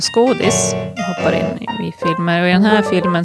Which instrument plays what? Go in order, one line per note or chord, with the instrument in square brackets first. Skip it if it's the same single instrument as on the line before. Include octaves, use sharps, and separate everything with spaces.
[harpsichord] A#5
G4
A#1 F#2 D3 F#5 C#6
D#5 F5
F#2 E3 D#4
[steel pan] A#5
C5
G3
A4
D5
C5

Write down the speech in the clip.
skådis och hoppar in i, filmer. Och i den här filmen